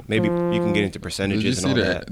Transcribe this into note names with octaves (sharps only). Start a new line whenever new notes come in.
F3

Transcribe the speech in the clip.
Maybe you can get into Did you percentages see and all the, that.